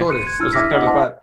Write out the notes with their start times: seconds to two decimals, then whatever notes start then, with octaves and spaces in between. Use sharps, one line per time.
0.08 C6 F#6 C#7 D#7
0.27 G#6
0.40 D4 E4 E6 F6
0.53 E5 D6 F6 A#6 B6
0.72 D4 E4 D#5 F#5
0.86 C5 A5 C6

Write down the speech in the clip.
actores, Los los actores.